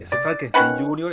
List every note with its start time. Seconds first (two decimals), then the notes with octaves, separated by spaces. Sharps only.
0.12 D5
0.54 D#3 C#4 B4 F#5